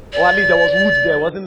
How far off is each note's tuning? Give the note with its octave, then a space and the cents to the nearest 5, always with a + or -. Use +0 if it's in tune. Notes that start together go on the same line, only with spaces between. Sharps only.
D5 -30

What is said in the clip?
Or at least there was wood there, wasn't